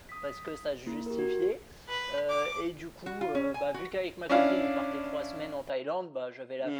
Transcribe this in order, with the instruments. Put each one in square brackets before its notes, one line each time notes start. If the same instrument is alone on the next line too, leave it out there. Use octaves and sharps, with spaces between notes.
[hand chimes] D#6 B6
A#3 E4
G4 A#4
F#4
[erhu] B4
D6
[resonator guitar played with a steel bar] F#4
F4
C#4
G#5
F#4
[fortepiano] C#4 D4 E4 D5 F5